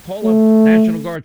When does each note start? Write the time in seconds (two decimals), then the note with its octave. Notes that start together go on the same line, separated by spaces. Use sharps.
0.23 A3